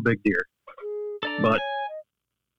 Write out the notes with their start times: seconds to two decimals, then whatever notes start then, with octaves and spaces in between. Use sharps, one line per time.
0.81 G#4
1.23 D4 A4 D5 A#5
1.58 C#5 G#5
1.88 D#5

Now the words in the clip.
big deer, but